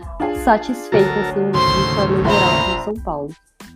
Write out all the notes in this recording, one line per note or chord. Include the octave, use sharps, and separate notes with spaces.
D4 F4 G#4
D2 F#3 A4 A#4
D#2 A2 C#3 C5 C6
A#1 C5 E5 A#5 B5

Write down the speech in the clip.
satisfeita, assim, de forma geral com São Paulo.